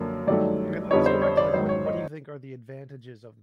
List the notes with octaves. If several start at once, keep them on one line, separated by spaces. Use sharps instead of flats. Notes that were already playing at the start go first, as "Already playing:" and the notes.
Already playing: F#2 D3 F3 A#3
G2 D#3 F#3 A3 D5
F2 D3 G3 B3 D#4 C#5
C5
C#5
D5
G#2 D#3 F#3 C5
C#5
D#5